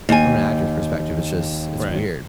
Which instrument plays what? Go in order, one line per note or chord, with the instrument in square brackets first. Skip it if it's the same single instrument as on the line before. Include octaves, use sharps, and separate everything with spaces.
[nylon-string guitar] D#2 G#5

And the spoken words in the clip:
From an actor's perspective, it's just it's Right. weird.